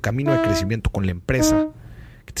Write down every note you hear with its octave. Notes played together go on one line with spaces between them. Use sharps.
E4
D#4